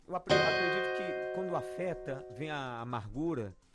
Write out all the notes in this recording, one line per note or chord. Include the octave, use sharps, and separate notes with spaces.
F#4 C5 D#5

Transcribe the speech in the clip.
Eu acredito que quando afeta, vem a amargura,